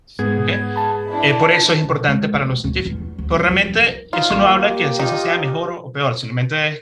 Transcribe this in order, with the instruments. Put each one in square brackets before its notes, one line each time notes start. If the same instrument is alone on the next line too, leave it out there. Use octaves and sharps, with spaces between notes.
[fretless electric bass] G#2 [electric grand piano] B3 G#4 [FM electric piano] G#6
[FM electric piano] A5 B5
[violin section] D4 E4
[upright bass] C3
G#3
A#1
D1
E2
D2
F#2
F2
B1
[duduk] D#4 [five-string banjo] F4
[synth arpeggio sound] A1 G3 C6 [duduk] A#3 [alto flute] G4
[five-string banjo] D#4 [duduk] F4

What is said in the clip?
¿Okay? Eh, por eso es importante para los científicos. Pero realmente eso no habla de que la ciencia sea mejor o peor, simplemente es